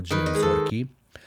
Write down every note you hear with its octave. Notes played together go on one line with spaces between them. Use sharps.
D#3 B4
D#5
G#3
A4